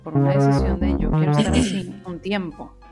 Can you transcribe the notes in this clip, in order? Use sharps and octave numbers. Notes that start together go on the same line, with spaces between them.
C#3
C#3
C2
C#2
E1
D#3
D3
D#2